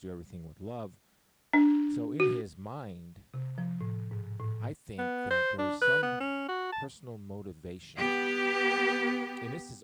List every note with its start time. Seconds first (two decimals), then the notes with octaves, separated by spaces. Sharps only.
1.53 D4
2.20 F#4
3.34 C3
3.58 F3
3.81 A2
4.11 G#2
4.40 A2
4.99 B3
5.30 C5
5.59 D4
5.81 B4
6.03 B3
6.20 C#4
6.49 F#4
6.72 A5
7.99 B3 G4